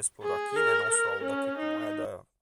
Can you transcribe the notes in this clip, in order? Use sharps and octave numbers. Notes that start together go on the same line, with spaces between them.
G#4
A#4
A#4
C#4
D#4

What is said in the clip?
explorou aqui, né, não só o da criptomoeda